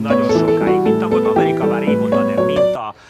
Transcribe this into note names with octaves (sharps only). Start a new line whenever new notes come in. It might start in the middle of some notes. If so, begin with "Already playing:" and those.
Already playing: A2
B3 C#5
A4
E3
A4
G3
F#4
A2 A4
B3 A4
A4
E3 G4
G3 A4
A2 B4
B3 C#5
F#3 C#5
D5